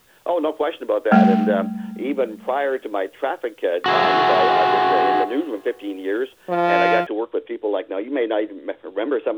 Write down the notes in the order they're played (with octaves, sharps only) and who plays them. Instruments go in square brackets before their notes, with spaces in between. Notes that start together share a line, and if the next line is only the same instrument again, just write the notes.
[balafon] G3 A3
[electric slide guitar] F#4 G#4 E5
[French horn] F3